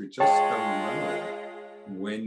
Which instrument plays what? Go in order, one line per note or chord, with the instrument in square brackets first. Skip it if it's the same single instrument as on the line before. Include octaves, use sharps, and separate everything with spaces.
[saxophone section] G#3 F4 [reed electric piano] C#5 A5 C#6 [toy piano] G5